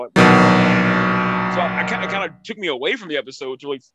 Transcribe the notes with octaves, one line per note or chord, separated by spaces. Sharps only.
A#1 B2 D#3 F#3